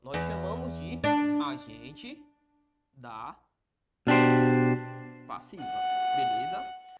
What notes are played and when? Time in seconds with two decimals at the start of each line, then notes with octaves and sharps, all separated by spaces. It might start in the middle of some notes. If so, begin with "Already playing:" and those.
0.14 E2
1.04 D4
4.07 B2 D4 G4 C5
5.64 F#5